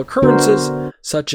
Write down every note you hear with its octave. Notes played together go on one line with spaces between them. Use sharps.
D3 B3 D4 F#4 A#4 C5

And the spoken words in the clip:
occurrences." Such